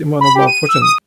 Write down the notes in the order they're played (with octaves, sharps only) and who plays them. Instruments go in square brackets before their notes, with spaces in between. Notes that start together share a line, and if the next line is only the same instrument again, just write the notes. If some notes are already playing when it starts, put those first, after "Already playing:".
[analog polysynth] B5
G4
D#7
E6
D#6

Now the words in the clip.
immer noch mal vorstellen,